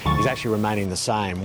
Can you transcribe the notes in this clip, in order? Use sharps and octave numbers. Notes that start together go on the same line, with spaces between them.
D2 G#2 D3 F3 C#6 A6